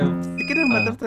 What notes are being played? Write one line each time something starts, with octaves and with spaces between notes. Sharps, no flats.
F2
D#7